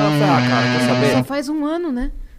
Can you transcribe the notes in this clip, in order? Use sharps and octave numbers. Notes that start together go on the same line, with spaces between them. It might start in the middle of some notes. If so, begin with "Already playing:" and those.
Already playing: D3
C#3
B2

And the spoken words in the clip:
Aí eu falei, ah, cara, quer Isso saber? Só faz um ano, né?